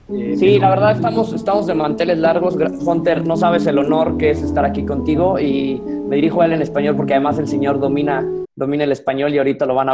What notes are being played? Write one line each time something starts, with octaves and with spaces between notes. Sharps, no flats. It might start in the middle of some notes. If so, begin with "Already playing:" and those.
G#3
D3
B2
F#3
G#2
E3
A3
A3
E4
A4
A3
A3
F#3
F#3
C#4
D3
E3
E3
G#3
D3
D3
B3
E2
E2
D4
G#3
E2
B3
C#3
F#3
A3
G#4
D4
G#3
A3
E3
A4
G#3
C#3
C#4
A2
D4
G#4
E3
F#4
F#4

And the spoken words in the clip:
Eh, sí, la verdad estamos, estamos de manteles largos. Hunter, no sabes el honor que es estar aquí contigo y me dirijo a él en español porque además el señor domina, domina el español y ahorita lo van a